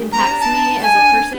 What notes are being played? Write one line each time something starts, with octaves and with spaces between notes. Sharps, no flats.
A#5
A5
G#5